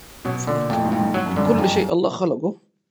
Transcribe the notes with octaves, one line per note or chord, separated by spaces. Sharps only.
B2 F#3
A#2 D3
F2 A2
G#2
F2
G2
F#3
F#2
G2 D3
F#2
F2